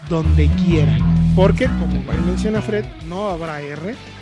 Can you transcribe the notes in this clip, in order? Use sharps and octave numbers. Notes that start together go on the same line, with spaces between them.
D#2
F#3
G#1
E1
B1
B1
B2